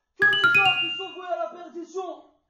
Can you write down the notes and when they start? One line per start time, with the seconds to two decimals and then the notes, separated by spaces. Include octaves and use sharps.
0.22 G#6
0.33 F#7
0.44 F6
0.55 D#7
0.66 F7